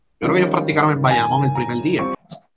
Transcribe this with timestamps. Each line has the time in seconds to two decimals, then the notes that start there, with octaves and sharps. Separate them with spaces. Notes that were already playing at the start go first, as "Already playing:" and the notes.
0.22 D#3 G3 C#4 F4
1.11 G#5
1.55 A#5
1.99 G3 C4 F4 C#6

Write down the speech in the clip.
Yo creo que ellos practicaron en Bayamón el primer día.